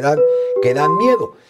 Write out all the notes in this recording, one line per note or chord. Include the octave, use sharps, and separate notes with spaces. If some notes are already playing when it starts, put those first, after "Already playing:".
B4
G4
C6